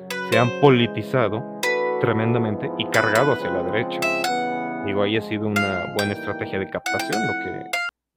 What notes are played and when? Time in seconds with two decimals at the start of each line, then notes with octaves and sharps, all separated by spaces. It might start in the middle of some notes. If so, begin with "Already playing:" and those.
Already playing: F#2 C#3 F#3
0.10 B4
0.32 C5
0.76 C#3 E3 G#3
1.63 E3 A3 D4 F#4 A4 B4
2.49 G#2 F3 G#3 B3 E4
2.94 B4
3.15 B4
3.38 C#3 F3 G#3 C4 F4
4.02 E5
4.24 C#3 E3 G3 B3 E4 F#5
5.11 F2 D3 F3 G#3
5.56 F5
5.98 A2 E3 G3 A#3 D#4 G5
6.86 F3 A3 C4 E4 F#5
6.99 G5
7.13 F#5
7.73 F5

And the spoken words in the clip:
se han politizado tremendamente y cargado hacia la derecha. Digo, ahí ha sido una buena estrategia de captación lo que,